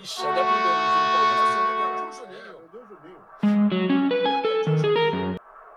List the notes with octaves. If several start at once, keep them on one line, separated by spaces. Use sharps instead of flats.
A3 F#4
G#3
F#3
C#4
B4
G#5
A4
D#3
G#4
A#4
F#2